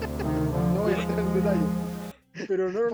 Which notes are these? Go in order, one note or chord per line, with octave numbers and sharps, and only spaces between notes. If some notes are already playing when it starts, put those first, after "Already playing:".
Already playing: D2 C3
D#3
D3 F3
D#2 F3 G#3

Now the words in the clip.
No voy a entrar en detalle. Pero no, no, no.